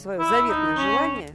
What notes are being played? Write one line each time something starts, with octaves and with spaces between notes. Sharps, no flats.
E4
D#4
C#4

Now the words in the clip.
свое заветное желание,